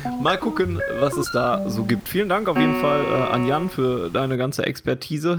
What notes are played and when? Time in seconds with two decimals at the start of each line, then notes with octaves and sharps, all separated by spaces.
0.05 B3
0.28 C#5
0.42 D#4
0.65 F#2
0.80 C#5
1.12 F4
1.26 F6
1.53 G3
2.56 F#3 B3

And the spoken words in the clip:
mal gucken, was es da so gibt. Vielen Dank auf jeden Fall äh, an Jan für deine ganze Expertise.